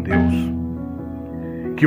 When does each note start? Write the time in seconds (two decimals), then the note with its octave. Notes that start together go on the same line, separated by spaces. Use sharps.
0.11 F3 B3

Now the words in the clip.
Deus. Que